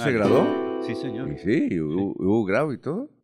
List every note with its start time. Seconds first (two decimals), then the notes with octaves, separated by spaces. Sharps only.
0.25 C4 E4 F#4 G4 A4 B4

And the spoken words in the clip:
¿Ya se graduó? Sí, señor. Y sí, hubo, hubo grado y todo.